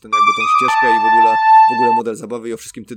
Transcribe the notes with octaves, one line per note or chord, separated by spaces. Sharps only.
D6
D6
D#6
D6
A5